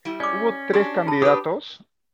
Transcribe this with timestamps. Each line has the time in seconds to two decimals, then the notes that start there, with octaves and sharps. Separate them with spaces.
0.05 G3 E4
0.20 C#4 D5 D6
0.73 D4 F#4 G4 G#5
1.07 F4 A5
1.22 D4 G4 B4 D6 D#6